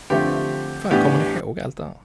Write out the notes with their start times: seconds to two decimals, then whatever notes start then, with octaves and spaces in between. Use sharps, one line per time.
0.10 D3 F3 A3 C4 G4
0.91 A2 E3 B3 D4 G4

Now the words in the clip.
Fan, kommer ni ihåg allt det här?